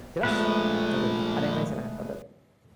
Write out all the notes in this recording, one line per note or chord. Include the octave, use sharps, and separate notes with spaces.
A#2 F3 G#3 A3 B4